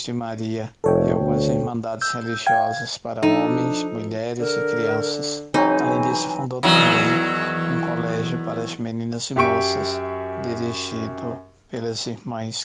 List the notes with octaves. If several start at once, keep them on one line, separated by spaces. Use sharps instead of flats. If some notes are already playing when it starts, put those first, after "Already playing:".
F1 A4 C#5 G5
D2
E6 G6
F5 G5 G#6
F3 D4 D#4 A4
D3 A#4
C#3 E3 F#3 C4 D#4 G#5
E2 D#3 F#3
F#2 G4 E5 C#6 D7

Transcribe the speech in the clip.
de Maria e algumas irmandades religiosas para homens, mulheres e crianças. Além disso, fundou também um colégio para as meninas e moças, dirigido pelas irmãs,